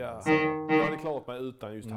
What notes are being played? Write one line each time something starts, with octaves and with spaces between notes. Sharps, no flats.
D#3
D#3